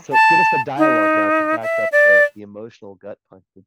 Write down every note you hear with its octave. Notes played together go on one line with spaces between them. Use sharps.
A5
D#4
E5
D5